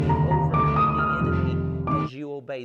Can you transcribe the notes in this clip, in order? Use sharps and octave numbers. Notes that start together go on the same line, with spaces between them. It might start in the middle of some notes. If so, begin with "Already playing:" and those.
Already playing: F1 D#2 D3 G3
A#5
A#5
D2 D3 A3 D6
D#6
F6
F1 F2 D#3 G3
D#3 A3 D6